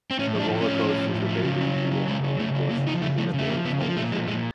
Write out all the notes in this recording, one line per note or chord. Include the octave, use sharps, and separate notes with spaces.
C4
A2 C#4
F3
D4
A2
C#4
F3
A2
F3
A2
F3
C#3
F#3
C#3
F#3
C#3 G#3
F#3
C#3 A3
F#3
C#3 A#3
F3 D#4
C#3 A3
F3 A3
C#3
A3
F3 A#3
C#3 B3
F3 A#3
A#2 A3
F3 G#3
A#2 G#3